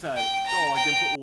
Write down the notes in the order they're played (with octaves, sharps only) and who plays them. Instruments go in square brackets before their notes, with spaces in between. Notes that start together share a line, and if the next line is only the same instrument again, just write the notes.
[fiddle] G5
A#5
G5